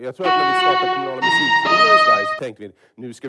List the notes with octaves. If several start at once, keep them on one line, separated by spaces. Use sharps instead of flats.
F#4
A#5
D#5